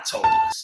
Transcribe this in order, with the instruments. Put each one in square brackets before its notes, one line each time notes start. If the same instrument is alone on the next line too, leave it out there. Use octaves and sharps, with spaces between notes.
[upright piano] A5